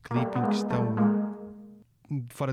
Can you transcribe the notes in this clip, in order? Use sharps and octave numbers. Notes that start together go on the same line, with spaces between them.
A#3
G3 A3
B3
G#3 A#3
G3 A3
G#3 A#3